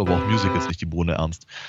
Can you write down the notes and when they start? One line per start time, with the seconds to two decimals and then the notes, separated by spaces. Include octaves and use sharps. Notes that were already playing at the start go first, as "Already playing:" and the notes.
0.06 C3 B4
0.33 B4
0.45 C3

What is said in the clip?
aber auch Musicals nicht die Bohne ernst.